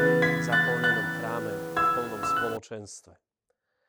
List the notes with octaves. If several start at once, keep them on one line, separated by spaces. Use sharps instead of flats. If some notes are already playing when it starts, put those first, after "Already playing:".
Already playing: C#3 E3 B3 F#6 A6
G#6 B6
F#6 A6
F#6 A6
E6 G#6
E6
F#6